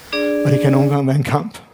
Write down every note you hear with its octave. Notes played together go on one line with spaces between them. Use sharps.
D4 G#4 D5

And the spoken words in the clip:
Og det kan nogle gange være en kamp.